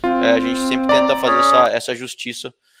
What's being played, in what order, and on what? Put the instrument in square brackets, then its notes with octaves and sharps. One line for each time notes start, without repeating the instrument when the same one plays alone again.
[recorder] C4 [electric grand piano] F4
[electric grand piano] D5 A#5
[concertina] C#4 G#4 C#5